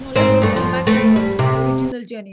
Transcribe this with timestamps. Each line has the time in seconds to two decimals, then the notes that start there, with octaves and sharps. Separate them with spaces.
0.16 G#2 C4 C5
0.42 G2 A3
0.56 F3
0.87 A3 C4 B4
1.16 G3
1.39 C3